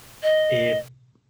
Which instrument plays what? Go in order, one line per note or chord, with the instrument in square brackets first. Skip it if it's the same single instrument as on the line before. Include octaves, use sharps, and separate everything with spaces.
[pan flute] D#5